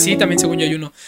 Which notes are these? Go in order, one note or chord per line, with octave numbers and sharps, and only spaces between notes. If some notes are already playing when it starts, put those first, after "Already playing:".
Already playing: E3 A3
C#4
F#4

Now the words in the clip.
Sí, también según yo hay uno.